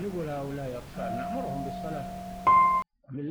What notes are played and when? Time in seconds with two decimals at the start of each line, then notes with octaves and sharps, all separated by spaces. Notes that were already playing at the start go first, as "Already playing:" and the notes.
0.94 F#3 E5 F5
2.47 C6